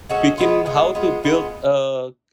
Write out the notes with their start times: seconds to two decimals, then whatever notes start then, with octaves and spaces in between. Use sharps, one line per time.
0.09 G#3 C#4 F#4 A4
0.38 G#3 B3 F4
0.66 G#3 B3 F4
0.95 G#3 B3 F4
1.23 G#3 B3 F4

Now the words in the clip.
bikin how to build a,